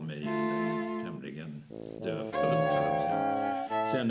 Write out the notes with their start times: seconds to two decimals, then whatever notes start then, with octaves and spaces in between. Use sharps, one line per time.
0.24 A3 F4
1.70 A1
2.01 A2 C#5
2.33 D2 C#5 F5
2.66 G5
3.09 G#2 C#4
3.70 A2 E5 A5